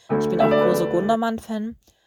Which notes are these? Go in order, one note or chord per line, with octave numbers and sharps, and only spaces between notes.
D2 D3 A3
D2 D3 A3 E5
D5
B4
D2 D3 A3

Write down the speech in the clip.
Ich bin auch großer Gundermann-Fan.